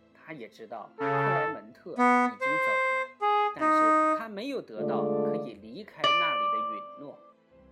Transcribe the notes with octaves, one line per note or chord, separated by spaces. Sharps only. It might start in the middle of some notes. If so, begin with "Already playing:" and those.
C#3 A4
B3
C5
G#4
D#4
D3 G#3 A3 F4 D5
D5